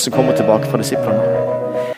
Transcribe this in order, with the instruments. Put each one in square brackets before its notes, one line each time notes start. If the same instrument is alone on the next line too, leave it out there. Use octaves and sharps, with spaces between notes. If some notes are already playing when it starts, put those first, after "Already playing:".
Already playing: [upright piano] B4
[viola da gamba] D#3 [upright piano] C#5 E5
[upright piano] C#5 E5
C#5 E5
[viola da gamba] C#3
[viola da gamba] B2 [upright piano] C#5 E5
[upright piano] C#5 E5
A#4 C#5
B4 D#5
B4 D#5
B4 D#5
B4 D#5